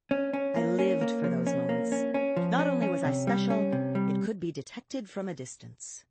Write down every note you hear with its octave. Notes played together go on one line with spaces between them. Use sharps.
C#4
C#4
A#3
C#4
A#3
F3
C#4
A#3
C#4
C#4
F3
C#4
C#4
C3
G3
C#4
C3
G3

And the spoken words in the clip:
I lived for those moments. Not only was I special, it could be detected from a distance.